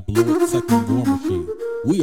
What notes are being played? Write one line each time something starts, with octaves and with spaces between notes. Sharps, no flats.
F4
D#4
F#4
F4
F4
A#3
C4
C#4
D#4
F#4
F4
A4
A#4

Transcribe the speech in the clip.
blow it, second war machine. We